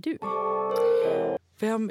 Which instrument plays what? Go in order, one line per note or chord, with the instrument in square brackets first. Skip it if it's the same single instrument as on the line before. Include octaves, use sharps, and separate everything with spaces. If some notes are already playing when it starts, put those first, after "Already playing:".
[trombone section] C3 G3 A4 [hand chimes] A5 C#6 D6
[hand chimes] A#4 C5
[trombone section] G#2 C3 E3 [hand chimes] A4 C#5 D#5